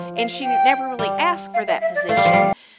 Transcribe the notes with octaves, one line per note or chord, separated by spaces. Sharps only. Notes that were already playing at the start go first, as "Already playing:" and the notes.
Already playing: F3
F5
G5
G3
F5
E5
E5
D5
A3 F5
G3
F3
G3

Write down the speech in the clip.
And she never really asked for that position.